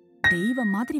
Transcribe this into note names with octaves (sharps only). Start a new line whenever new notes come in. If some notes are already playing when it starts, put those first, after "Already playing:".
A#6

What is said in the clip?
தெய்வம் மாதிரி